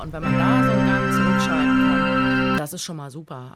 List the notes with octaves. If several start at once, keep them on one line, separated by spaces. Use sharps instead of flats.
C3 G3 C4 E6
G6
F6